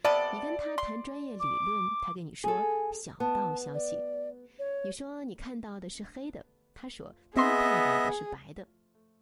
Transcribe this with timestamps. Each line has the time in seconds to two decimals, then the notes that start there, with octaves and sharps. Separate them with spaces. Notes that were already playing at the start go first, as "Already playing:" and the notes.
0.05 C3 B3 A4 D5
0.78 C6
1.40 D6
2.44 G#4 A4 G#5
3.20 B3 A5
3.73 D5
4.59 C#5
7.36 B3 C4 G#4 D#5 E5 C6